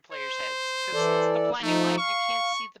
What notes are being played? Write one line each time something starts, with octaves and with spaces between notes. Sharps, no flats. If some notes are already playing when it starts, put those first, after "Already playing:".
C5
E3 A4 D5
F3 A3 D#4
F5 C#6